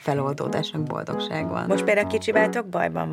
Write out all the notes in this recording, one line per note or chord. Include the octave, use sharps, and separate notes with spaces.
B2
G#3 B3 G#4
B2
G#3 B3 G#4
F#2
F#3 C#4 G#4 B4
F#2
F#3 C#4 G#4 B4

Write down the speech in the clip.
feloldódásnak boldogság van. Most például kicsivel bajban